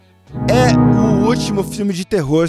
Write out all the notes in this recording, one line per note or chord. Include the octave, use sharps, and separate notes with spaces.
C#2 B2 D#3 G#3 B3